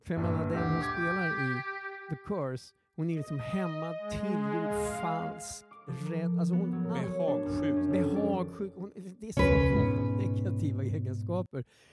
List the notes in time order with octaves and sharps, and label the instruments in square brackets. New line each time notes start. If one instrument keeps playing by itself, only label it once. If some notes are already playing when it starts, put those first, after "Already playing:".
[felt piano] G1 A#2
[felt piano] D2 [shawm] G4
[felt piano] D6 G#6
[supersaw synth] D#5
G#3
F5
[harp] D6
F3
A#4
B3
F#3
A#4
C#5
D4
F#2
C#4
F1
D5
[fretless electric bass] E1 C#2 [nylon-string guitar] C#4 B4
[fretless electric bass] G#2 B2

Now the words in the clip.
För jag menar den hon spelar i The Curse, hon är liksom hämmad, tillgjord, falsk, rädd. Alltså hon, all, Behagsjuk. behagsjuk. Hon, det är så många negativa egenskaper.